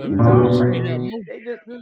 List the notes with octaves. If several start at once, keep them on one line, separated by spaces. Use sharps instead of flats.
G2
A#2
B2